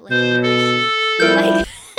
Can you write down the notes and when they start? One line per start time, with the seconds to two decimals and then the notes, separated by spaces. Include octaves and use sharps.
0.11 B2 C5
0.43 A4
1.20 F3 G3 E4 A#4 G6